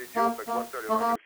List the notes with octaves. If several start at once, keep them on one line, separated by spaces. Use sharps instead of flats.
A#3
A#3
A3
A#3